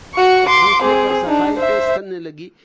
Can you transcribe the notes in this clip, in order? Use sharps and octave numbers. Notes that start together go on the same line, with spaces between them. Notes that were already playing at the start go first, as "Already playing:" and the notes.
F#4 C#6
C6 D6
C4 G#4
D4 D#4
C5 E5